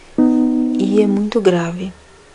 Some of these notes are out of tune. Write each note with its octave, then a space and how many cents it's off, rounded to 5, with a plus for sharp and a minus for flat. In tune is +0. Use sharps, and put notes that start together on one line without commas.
B3 +20 D#4 -10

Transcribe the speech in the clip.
e é muito grave.